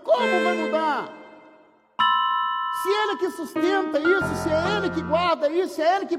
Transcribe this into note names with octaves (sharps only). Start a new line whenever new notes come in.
A3 C5
B5 C6 E6 A6 F#7
D#4
F6
F1
F2